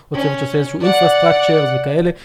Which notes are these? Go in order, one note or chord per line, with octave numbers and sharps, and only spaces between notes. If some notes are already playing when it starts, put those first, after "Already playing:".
C#4
D5 F#5